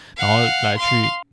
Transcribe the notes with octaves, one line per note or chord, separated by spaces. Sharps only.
F5 F#5
F5 C6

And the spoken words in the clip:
然后来去